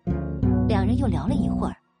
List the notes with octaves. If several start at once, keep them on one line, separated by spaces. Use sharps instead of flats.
D2 C#3 F3
C#2 G#2 B2 F#3
E1 B1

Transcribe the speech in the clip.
两人又聊了一会儿，